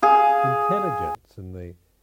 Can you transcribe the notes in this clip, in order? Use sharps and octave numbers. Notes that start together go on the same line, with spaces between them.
G#4 F5